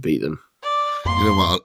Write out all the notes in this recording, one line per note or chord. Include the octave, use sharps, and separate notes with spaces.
D5
F2 G#2 A#3 C6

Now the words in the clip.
beat them. You know what?